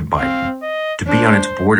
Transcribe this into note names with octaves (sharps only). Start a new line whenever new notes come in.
C4 F5
D#5
D4 C5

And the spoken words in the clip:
Biden to be on its board